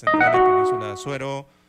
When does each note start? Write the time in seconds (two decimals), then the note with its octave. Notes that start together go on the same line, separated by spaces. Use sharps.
0.07 D#5
0.14 D#4
0.21 F#5
0.27 E5
0.34 F#4